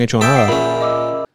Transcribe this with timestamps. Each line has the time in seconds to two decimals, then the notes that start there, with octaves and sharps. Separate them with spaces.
0.21 A4 E5 G5 D#6 E6 G6
0.34 F#5 C7 D7
0.48 A#2 C#4 G#4 E5 B5
0.81 D#5 D6 E6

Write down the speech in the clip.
hecho nada.